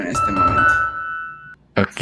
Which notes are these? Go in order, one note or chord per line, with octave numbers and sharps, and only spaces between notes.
E6
E6
E6
F#6